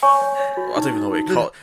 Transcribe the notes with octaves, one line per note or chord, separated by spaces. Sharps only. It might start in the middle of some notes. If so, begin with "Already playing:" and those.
C#5 G#5 C#6
C#5
C#5
F#4
D#4
D#4
D#4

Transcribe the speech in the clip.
I don't even know what you call it.